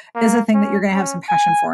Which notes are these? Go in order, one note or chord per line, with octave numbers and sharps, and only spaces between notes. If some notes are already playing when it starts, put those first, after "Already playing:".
A#3
C#4
C#4
G#5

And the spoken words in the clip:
is a thing that you're going to have some passion for.